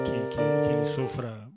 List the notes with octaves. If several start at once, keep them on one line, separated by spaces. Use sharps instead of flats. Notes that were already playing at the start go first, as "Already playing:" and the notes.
Already playing: C3 A#4 D5
D3 A#4 D5
G4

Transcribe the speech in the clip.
que, que, que ele sofra.